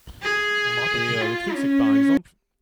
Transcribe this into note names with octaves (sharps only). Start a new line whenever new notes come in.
G#4
F4
C#4